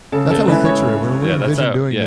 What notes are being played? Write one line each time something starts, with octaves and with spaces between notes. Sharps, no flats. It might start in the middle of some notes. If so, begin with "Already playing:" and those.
C#3 A4
A4
E3 G#3 B4
C#5